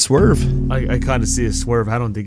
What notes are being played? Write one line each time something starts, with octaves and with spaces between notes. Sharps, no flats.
D1 C3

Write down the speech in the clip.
swerve. I, I kind of see a swerve. I don't think